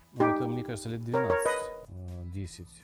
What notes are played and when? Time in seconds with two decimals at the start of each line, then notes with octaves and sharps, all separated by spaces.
0.20 D#4 G4
1.14 A#4 C#5
1.30 A#4 C#5
1.45 B4 D#5